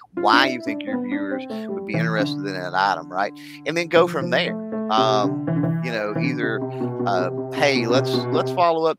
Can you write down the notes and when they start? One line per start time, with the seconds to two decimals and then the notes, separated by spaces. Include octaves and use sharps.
0.17 F4
0.33 D4
0.42 E4
0.67 D4
0.87 C4
0.93 B3
1.12 D4
1.31 C4
1.50 A3
1.69 G3
1.94 E3
2.19 D3
3.96 F3
4.21 F3
4.47 A3
4.72 A3
4.98 C3
5.23 D3
5.47 E3
5.56 D3
5.63 E3
6.15 E3
6.23 D3
6.42 C3
6.61 C3
6.81 B2
6.99 B2
7.19 C3
7.38 C3
7.56 C3
7.76 B2
7.90 B2
7.94 C3
8.14 B2
8.32 C3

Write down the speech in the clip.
why you think your viewers would be interested in that item right and then go from there um, you know, either uh, hey, let's let's follow up.